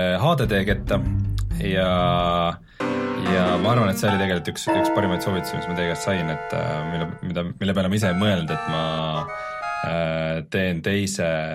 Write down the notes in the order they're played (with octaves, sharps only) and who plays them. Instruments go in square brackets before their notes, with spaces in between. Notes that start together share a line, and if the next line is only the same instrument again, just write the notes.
[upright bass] A2
B2
C3
G2
G1
E3
G2
C3
F#3
[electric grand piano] G2 C3 B3 D4 C5
A#2 F3 F#3 A#3 F4 F#4
G3 A3 C4 D#4 F4 F#4
A#3
F#5 G5 A5 E6
[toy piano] E4 D#5 A#5 [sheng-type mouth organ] A4 B4 F5
[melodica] A4 F5 F#5
A#3 A4 G5 A5
G#4 D5 B5
D#5 F#5
F5 G#5 D#6